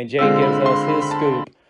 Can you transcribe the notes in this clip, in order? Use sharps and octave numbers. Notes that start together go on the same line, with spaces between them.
D3 G#3 C4 F4 E6
B5
C6
B5
B5
A5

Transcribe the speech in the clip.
And Jake gives us his scoop